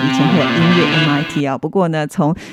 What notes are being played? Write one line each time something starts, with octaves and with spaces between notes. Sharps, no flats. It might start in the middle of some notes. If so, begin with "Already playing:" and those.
Already playing: C3
A#2
C3
A#2
A#2
C3
D3
E3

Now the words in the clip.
以前还有音乐 MIT 啊，不过呢，从